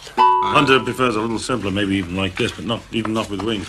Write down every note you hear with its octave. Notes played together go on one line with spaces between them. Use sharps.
F#4 A5 B5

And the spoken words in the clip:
Hunter prefers a little simpler, maybe even like this, but not even not with wings.